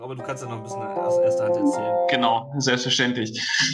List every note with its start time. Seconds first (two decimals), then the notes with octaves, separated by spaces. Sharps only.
0.19 G3 D#5 G5
0.45 G3
0.70 G3
0.96 F3
1.23 C4
1.48 F3
1.73 G3 F5 A#5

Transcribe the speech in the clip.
Aber du kannst ja noch ein bisschen aus erster Hand erzählen. Genau, selbstverständlich.